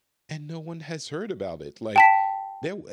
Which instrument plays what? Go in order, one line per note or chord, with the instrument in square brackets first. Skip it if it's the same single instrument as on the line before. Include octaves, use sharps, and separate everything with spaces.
[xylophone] G5 A5 B6